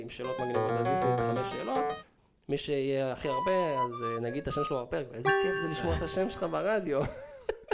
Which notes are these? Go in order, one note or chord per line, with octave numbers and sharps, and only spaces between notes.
C5
G#5
A2
A#2
F#3
B2
A#2
G3
D#4
D3
D#5
B5
D6
C#5
D#6
G4 G5 C#6 G6 A6 F7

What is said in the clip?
עם שאלות מגניבות על דיסני, זה חמש שאלות. מי שיהיה הכי הרבה, אז אה, נגיד את השם שלו בפרק, ואיזה כיף זה לשמוע את השם שלך ברדיו.